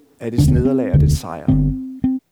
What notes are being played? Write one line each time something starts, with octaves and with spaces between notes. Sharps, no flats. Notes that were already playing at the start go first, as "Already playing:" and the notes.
E1 D2 D3 D4
C4
B3
C4
E1 D2 D3
G1 G2 D3 C4
C4